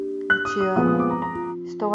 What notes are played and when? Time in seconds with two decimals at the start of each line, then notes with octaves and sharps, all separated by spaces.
0.30 F#6
0.45 D#6
0.61 D#6
0.76 A#2 F3 G#3 B3 D#6
0.87 D#6
0.99 D6
1.11 A#5
1.22 A#5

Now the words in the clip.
eu te amo. Estou